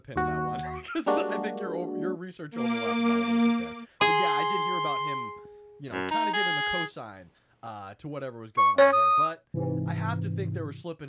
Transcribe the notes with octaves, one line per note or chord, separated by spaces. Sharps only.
D#2 F#4
G3 G#3 A#3 D4 F#4
A#3 D6
G#4 C6
F#2
D#4
G#4
C#6
C#4 C#5
D#6
G#2 C3 E3